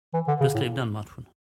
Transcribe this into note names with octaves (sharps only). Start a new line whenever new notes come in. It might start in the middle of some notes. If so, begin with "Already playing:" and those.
E3
D3
C#3
A2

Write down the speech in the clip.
Beskriv den matchen.